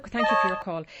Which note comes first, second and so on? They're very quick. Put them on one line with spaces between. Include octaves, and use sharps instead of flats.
D#5 A5 C#5